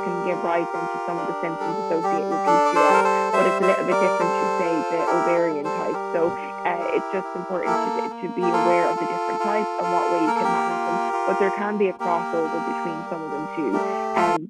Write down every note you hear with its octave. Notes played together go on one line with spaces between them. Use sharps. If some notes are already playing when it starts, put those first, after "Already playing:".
Already playing: G3 G4 A#4
F4
F4
D4
G3 A4
G3 G4
G4
D4 A4
D5
A4 C5
G3 A#4
A4 C5
G3 C5 E5
C5 E5
G3
A#4 D5
G3 A4 C5
F4
C5
E4 G4 A#4
A4
G3
A4 C5
G3 G4 A#4
G3
E4
E4
A#3 A4
A#3
G4
F4 A4
F4
F4
F4
A#3 A#4
A4
G4 A#4
F4
F4
A#3
A#3 G4 A#4
A#3
G3
G3
A3 G4
F4 A4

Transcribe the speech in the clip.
can give rise into some of the symptoms associated with PCOS, but it's a little bit different to say the ovarian type. So uh, it's just important to, to be aware of the different types and what way you can manage them. But there can be a crossover between some of them too. Um,